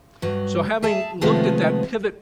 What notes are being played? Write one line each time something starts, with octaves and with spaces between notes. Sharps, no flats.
G2 F#3
G#4 E5 A5
C3 D#3 F3 G#3 A3 B3